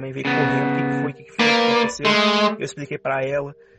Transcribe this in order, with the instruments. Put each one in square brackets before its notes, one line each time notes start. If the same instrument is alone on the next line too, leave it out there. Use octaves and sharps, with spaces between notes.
[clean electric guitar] C#3 B3
[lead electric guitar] A#3 [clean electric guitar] B4 D5
[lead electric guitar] G#3 [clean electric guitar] A3